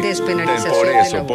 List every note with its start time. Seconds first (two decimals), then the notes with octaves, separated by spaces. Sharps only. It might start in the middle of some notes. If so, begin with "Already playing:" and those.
Already playing: F4
0.17 A4
0.43 F4 A5
0.68 C#5 A5
0.93 C#5 G5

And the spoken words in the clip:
despenalización Por del eso, aborto.